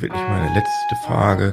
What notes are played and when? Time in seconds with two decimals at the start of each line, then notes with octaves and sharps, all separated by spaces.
0.11 F#3
0.43 G#5
1.03 D#3